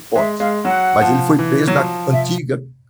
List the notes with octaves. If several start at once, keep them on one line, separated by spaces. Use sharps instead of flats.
G#3 E5
G#3 F5
F#3 F#5
F3
E3
F#3
F3
E5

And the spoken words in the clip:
Pontas, mas ele foi preso na antiga